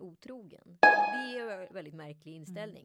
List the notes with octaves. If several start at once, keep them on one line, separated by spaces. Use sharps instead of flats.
G#5